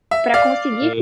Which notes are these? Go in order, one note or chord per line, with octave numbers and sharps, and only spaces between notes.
E5
D5 F5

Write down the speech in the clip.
para conseguir uhum.